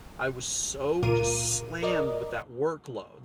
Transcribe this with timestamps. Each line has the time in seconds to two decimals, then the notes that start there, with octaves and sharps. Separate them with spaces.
1.03 C#2 A#2 F4 A#4 D6 D#7
1.83 A#4 D5 D#5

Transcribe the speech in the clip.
I was so just slammed with that workload.